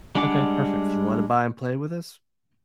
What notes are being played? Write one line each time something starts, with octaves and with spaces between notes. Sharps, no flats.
G3 G#3 D4 F#5 D6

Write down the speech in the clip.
okay, perfect. If you want to buy and play with us,